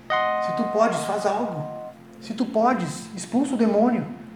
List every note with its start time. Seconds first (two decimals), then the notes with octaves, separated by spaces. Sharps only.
0.10 D#5 F#5 C6